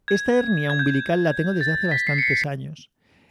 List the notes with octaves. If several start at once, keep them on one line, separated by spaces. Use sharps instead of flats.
G#6
G#6
G6
G#6
A6
B6
C7
C#7
C7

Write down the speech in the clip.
Esta hernia umbilical la tengo desde hace bastantes años